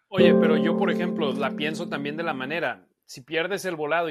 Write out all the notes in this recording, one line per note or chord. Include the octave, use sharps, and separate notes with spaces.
F#3 A3 G4 C5